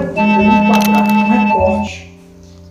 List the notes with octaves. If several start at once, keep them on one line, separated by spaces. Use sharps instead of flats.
G#3 A5